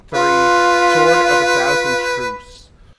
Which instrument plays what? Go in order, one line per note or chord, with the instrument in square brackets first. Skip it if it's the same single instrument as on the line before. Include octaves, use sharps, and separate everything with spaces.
[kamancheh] F4 [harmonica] B4